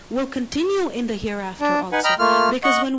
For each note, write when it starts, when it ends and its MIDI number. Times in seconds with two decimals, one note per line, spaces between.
1.61 1.80 62
1.92 2.00 63
1.92 2.00 71
1.92 2.00 78
1.92 2.00 80
2.04 2.14 75
2.04 2.14 79
2.04 2.14 82
2.04 2.14 83
2.04 2.14 89
2.19 2.50 57
2.19 2.50 58
2.19 2.50 65
2.19 2.50 89
2.64 2.82 75
2.64 2.82 78
2.64 2.82 85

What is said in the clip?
will continue in the hereafter also. Because when